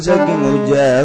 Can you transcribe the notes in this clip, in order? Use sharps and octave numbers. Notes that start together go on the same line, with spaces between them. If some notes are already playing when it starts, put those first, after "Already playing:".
G3
D4
G#3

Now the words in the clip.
saking hujah